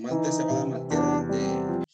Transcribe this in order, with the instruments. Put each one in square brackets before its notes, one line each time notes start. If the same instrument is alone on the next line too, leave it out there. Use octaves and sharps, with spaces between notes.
[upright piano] E3 [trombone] D#4
[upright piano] C3
[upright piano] E2 [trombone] D4
[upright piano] G3 [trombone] C4
[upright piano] F3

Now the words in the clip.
malta es cebada malteada eh,